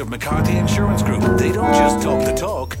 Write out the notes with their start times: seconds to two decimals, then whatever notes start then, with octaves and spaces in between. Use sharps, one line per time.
0.31 F1 D#2 G#2
1.22 F#2 A#2 F#6
1.61 G#2 A#3 D4 E4 F#5
1.96 C3